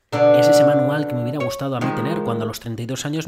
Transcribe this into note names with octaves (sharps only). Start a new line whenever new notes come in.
B2 D3 D4
C#5
D#3 F3 G#3